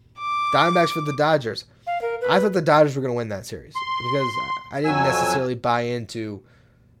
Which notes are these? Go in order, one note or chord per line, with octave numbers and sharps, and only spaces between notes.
D6
F5
A#4
B4
C6
F2 F#3 G#5 E6